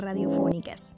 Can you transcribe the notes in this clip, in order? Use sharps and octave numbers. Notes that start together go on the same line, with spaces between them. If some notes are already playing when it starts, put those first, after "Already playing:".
G#2 E3 G#3 C#4